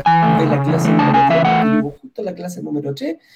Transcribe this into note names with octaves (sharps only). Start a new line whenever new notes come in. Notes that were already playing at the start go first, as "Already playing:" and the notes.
E3 G#5
A3
C#3
C#3
E3
A3
C#3 A5
C#3 G#5
E3 E5
A3 F#5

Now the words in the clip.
ver la clase número 3, porque llegó justo a la clase número 3